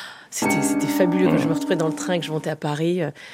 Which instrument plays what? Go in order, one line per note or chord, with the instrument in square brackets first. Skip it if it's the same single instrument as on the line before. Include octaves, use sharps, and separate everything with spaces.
[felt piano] C#2 G4 C#7 [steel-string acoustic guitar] C#4 A5 [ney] D4